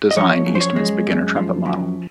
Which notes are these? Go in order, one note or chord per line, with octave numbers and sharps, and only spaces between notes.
D#5
F3 C#5
F#2
C5
C#5
G#3
F#2
F3
F#2